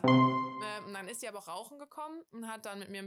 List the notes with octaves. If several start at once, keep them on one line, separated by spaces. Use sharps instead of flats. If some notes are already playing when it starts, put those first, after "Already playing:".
C3 C6